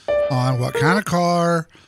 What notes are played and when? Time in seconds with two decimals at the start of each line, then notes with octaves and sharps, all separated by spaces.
0.08 D5
0.75 A#4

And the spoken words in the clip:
on what kind of car,